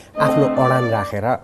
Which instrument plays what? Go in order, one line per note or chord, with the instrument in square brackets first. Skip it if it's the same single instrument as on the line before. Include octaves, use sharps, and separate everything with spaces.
[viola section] D3 A3 C4 D#5
D5